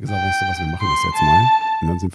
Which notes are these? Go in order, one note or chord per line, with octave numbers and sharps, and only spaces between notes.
G5
C6
A5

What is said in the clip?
gesagt, weißt du was, wir machen das jetzt mal. Und dann sind